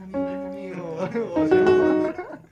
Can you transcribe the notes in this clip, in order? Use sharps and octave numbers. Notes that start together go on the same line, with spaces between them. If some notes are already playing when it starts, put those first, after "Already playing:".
C#4
D#4
F#4
F#4
D#4